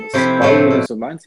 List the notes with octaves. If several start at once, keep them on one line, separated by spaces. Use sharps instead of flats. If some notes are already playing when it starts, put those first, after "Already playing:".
Already playing: A4
C3 F3 C4 E4 G4
A2 F3 A3
B2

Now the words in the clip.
Das war irgendwie nicht so meins.